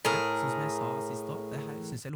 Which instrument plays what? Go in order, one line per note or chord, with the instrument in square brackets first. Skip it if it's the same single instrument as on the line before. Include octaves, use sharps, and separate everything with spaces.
[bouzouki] A2 G#4 A#4